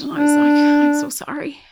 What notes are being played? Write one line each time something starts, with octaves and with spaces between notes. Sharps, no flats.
D4